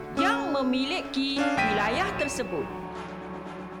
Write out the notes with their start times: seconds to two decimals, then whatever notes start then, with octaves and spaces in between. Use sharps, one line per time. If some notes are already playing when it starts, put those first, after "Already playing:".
0.17 C#4 E6
1.36 C#4 D4 F5
1.57 A#1 G5 B6 D#7
2.19 E7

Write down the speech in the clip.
yang memiliki wilayah tersebut.